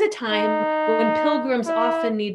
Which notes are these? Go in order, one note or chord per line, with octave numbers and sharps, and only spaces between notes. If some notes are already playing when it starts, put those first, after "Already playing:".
D#4
E4